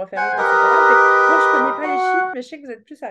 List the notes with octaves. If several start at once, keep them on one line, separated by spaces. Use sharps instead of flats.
C5 F#5 G#5
G4 A#4 B4 D#5
F#4 F#5